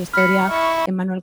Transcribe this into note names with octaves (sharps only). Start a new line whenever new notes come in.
B5 F6 C#7
E4 D#5 C#6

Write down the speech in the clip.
historia, Emmanuel